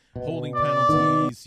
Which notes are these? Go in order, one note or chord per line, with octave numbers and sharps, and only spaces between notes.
B2
D5
D#3 B3